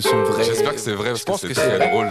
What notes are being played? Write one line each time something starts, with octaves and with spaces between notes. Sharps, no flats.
G4 A4 A#4 C5
G#4
E4 A#4 D5 D#5
G#4 F5 F#5